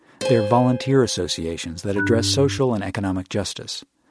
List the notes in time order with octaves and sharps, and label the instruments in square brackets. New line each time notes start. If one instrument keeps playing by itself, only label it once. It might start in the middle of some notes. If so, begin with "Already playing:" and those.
[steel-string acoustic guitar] C5 G#5
[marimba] G2 D4 F#6